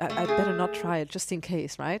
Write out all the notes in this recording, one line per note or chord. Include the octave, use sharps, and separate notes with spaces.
A3
A3 G#4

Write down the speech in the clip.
I, I better not try it just in case, right?